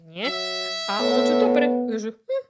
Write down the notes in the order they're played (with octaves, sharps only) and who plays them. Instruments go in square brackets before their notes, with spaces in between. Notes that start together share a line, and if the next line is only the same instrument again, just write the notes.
[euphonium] F#3 [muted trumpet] E5
[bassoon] A2 [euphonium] B3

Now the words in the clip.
nie. A on, že dobre, ja, že hm,